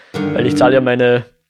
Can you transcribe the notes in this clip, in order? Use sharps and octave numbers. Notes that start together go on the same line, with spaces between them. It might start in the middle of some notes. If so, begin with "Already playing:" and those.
G2 D3 D#3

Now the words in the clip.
Weil ich zahle ja meine,